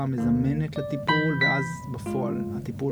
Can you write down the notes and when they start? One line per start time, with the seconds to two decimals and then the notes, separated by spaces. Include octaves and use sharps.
0.18 D2 D3 A#3
0.76 D5
1.08 E3 B5 G6
1.41 B6
2.06 G#3 F4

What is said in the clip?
המזמנת לטיפול, ואז בפועל הטיפול